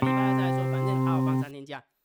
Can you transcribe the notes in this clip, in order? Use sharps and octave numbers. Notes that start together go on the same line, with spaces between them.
C3 C4